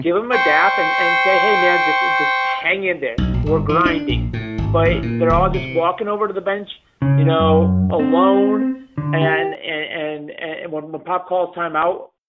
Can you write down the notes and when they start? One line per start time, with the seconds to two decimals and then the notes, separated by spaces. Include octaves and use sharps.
0.32 C5 G5 C#6
3.18 B1
3.34 A#1
3.46 G1
3.69 E3
3.85 D4
4.09 A#1
4.33 A2
4.58 G#1
4.85 A1
5.02 A#2
5.30 D1
5.53 C3
7.02 C#3
7.40 F#2
7.99 C4
8.98 D3
9.21 G4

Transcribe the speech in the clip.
give him a dap and and say, hey man, just just hang in there. We're grinding. But they're all just walking over to the bench, you know, alone. And and and, and when, when Pop calls timeout,